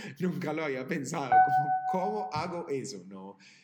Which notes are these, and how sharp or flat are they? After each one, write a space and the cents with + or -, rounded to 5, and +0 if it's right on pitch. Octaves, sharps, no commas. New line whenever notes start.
F#5 +20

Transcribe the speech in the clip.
nunca lo había pensado como cómo hago eso no